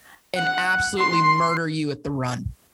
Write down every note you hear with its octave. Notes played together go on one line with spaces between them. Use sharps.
F#5
C6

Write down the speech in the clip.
and absolutely murder you at the run.